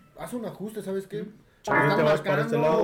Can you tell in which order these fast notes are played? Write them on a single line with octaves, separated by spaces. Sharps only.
G#3 C#3 D4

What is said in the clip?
haz un ajuste, ¿sabes qué? Charlín, te vas para este lado.